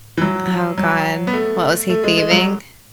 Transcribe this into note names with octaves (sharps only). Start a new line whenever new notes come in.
E3
F#3
F#3
B3
A3
A3
G#3
G#3
F#3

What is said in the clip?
Oh God, what was he thieving?